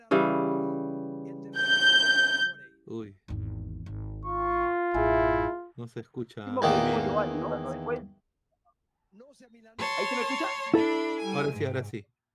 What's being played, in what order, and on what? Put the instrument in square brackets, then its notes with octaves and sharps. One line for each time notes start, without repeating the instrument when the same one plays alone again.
[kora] C#3 E3 G3
[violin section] G6
[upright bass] G#1 E2
G#1
[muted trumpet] F4 [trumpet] C#6
[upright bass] A1 F#2 [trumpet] E4 [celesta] G#4 E5 G#5
[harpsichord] E2 D#3 A#3
[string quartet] C#5 A5 C6
[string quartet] D4 B5 [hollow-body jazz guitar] E4 A4 E5
[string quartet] G3 G#5
G#2